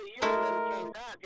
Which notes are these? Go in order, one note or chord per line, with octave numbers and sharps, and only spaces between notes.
G#3 A3 E4 A#4